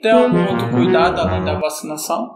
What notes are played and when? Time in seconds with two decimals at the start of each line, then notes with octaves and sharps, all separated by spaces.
0.12 B3
0.32 F3
0.50 A#2
0.71 B2
0.83 F#3
1.01 D1
1.23 F#2
1.42 F#2